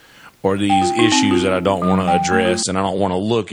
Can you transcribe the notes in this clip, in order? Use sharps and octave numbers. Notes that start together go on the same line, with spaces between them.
G5
F4
D#4
C4
F4
F#3
G5
A3
F4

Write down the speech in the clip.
or these issues that I don't want to address and I don't want to look